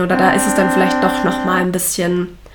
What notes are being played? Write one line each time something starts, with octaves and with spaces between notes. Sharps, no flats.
C4 D4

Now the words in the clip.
Oder da ist es dann vielleicht doch nochmal ein bisschen